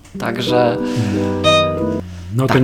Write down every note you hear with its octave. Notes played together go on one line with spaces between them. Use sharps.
G3
D#4 G4 B4
B3
D#4 G4 B4
D#3 D#5
A3 E4 B4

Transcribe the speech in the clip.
Także No to Tak.